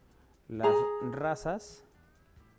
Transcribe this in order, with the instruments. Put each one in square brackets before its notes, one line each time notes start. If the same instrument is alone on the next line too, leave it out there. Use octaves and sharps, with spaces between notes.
[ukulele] G#4 A#5